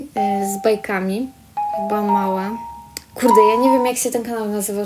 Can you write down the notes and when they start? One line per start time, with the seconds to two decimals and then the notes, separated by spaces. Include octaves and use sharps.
0.17 G5
1.57 G#5
1.73 E5
1.91 G#5
2.09 A#5
3.26 A#5
3.31 B5
3.65 A#5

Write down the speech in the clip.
y, z bajkami, jak byłam mała. Kurde, ja nie wiem, jak się ten kanał nazywał.